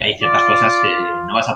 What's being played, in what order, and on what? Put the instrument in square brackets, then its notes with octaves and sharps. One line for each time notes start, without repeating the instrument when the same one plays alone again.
[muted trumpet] F4 [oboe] D5